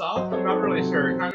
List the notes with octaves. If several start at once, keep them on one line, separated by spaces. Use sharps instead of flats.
F#3 C5 D#5
C4 A4 C#5
D#4 A4
C3 C5
F#3
C4
F#3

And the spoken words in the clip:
off. I'm not really sure. It kind